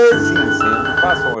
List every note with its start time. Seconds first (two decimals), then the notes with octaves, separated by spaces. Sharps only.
0.11 G2 D3 A3 E4 F#6
0.36 F#6
0.60 E6
0.73 E6
0.85 F#6
0.97 F#6
1.10 F#6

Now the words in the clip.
assim sendo, passam a